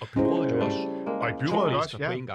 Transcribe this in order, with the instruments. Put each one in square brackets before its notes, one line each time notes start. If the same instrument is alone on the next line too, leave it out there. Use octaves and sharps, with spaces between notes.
[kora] F#3 G#3 [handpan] C#4 E4 G#4 C5
[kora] G3 A3
G#3 A#3
F#3 G#3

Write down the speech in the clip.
Og byrådet jo Øhm, også. Og i byrådet også, ja, gang.